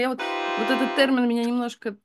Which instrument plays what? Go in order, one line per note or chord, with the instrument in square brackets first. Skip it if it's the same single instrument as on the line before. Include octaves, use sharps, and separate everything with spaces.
[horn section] D#4 F4 G4 B4 C5 E5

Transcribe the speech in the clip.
Я вот, вот этот термин меня немножко...